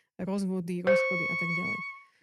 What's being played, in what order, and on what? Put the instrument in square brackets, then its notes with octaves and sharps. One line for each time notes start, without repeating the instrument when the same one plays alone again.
[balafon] C5 [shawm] C#6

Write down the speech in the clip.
rozvody, rozchody a tak ďalej.